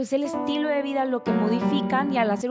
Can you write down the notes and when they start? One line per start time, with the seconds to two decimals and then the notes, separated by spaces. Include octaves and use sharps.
0.24 E4
0.33 B3 D4
1.26 F#3 A#3
1.61 G3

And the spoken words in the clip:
es el estilo de vida lo que modifican y al hacer